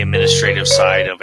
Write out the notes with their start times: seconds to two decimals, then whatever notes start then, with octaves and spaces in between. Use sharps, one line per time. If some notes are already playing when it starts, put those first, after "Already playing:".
Already playing: F#2 C#3 F#3
0.15 A#4
0.46 B4
0.71 C#5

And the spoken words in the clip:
administrative side of